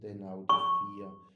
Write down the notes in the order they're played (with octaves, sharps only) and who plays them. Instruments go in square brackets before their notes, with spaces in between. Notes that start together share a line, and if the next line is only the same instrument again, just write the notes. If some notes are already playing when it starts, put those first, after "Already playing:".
[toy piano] C#6